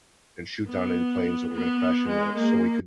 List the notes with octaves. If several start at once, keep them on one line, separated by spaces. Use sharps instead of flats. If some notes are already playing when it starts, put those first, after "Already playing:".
B3
B3
G#3
A#3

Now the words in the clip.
and shoot down any planes that were going to crash into us, so we could